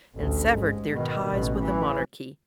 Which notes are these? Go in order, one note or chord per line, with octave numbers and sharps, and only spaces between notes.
A1 D2
G#2
B2 D#3
A1 B2
E3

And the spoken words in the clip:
and severed their ties with the monarchy.